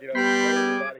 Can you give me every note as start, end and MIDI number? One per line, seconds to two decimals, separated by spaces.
0.15 0.85 55
0.15 0.77 59
0.15 0.51 79
0.15 0.51 83
0.15 0.51 84
0.56 0.89 68
0.56 0.89 86